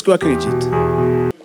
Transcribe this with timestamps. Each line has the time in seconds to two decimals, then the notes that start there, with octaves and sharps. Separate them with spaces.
0.22 E2 G4
0.47 B2
0.72 E2 G#4
0.98 B2